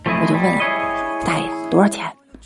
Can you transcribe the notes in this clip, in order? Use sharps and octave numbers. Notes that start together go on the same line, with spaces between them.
F3 A3 C4 E4 G#4 D#5
G3
E4 G#4 C#5 D#5